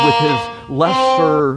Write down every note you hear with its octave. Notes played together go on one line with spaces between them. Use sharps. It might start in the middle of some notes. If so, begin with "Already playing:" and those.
Already playing: A#3
C4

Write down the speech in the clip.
with his lesser,